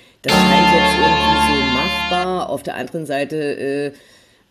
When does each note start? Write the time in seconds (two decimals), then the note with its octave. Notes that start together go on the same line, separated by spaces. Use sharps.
0.29 D2 D#3 F#3 A3 F4 C#5 A5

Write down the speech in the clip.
Das scheint jetzt irgendwie so machbar. Auf der anderen Seite äh,